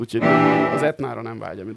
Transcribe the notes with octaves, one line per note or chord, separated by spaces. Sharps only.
A#2 E3 D4 G4 E5